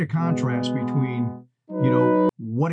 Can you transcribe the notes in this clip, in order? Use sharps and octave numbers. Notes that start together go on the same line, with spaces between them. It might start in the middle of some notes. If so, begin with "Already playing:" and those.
B2 G#3 B3
F#3 D#4 B4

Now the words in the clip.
a contrast between you know what